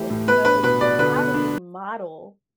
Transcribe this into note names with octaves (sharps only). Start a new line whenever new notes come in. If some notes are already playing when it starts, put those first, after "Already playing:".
Already playing: E3 A3 G4
A2
B3 B4
D4 B4
B2 B4
B2 D5
D3 B4
B3
D4